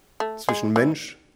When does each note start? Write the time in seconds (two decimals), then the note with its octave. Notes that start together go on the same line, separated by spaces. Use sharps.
0.20 A3
0.49 G#3
0.76 E3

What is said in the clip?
zwischen Mensch